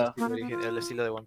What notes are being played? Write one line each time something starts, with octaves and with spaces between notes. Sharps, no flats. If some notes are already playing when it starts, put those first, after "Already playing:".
A#3
B3
B3
F4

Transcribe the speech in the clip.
a su estilo el estilo de One